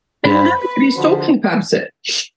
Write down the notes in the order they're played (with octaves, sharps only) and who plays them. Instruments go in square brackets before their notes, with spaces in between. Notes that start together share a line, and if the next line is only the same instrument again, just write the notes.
[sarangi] C5 [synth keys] B5
[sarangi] B4
[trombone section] D3 F3 F#3 [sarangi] C5